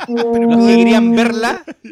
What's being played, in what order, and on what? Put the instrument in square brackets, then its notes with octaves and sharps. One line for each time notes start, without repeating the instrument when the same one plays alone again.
[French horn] A#3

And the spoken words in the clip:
Pero los que querían verla